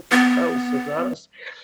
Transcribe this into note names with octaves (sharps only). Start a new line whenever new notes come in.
B3